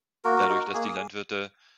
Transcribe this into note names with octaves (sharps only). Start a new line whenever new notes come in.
A#3 F#4 A#4
D#4 F#4
A#3 G#4